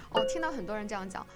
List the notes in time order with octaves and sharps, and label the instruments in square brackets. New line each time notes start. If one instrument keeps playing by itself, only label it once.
[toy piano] C5